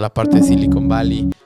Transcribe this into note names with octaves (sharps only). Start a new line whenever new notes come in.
D4
F#3 C#4
C#2
C#2